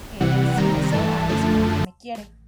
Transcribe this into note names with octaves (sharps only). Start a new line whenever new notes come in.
C3 E3 G3 F#5
C3 D#3 G3 A#5
G2 E3 A3 A5
F#2 D3 F3 A3 A5